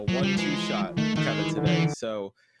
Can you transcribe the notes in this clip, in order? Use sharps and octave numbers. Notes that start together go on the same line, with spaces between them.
F3 F#3
G3
F3
E3 G#3
D#3 A3
D#3 A3
G#3
E3
D3
F3
E3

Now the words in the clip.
one-two shot kind of today. So